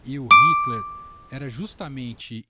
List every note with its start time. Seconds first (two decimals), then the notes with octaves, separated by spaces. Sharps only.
0.31 D6 D7